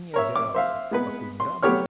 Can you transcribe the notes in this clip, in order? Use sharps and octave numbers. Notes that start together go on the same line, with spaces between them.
A#4 C#5 E5
D6
C5 E5 F5
G#3 B3 B4
C6
F#3 A3 B3 G4 C#5 F6